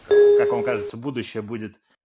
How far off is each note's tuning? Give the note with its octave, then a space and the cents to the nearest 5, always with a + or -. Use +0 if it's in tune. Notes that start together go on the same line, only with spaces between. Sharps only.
G#4 -15